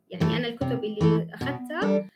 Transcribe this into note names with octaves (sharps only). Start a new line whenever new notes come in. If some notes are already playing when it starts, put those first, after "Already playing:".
E3 A3 E4 A4
C3
E3 A3 E4 A4
B2
G3 D4 A4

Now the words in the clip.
يعني أنا الكتب اللي أخذتها